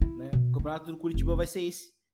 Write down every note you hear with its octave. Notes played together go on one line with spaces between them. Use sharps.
E4
B2
D#4
F1